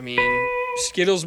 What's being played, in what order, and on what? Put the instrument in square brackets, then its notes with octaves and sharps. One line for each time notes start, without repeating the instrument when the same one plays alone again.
[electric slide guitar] B4